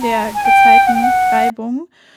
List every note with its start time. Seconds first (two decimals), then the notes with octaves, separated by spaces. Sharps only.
0.02 A#5
0.35 G#5
0.44 G5
0.86 F#5
0.94 G5
1.02 F#5